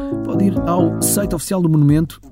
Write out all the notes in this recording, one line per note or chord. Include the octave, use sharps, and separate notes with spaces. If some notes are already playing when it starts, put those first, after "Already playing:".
Already playing: C#4
A2
A1
C#4
A1
A1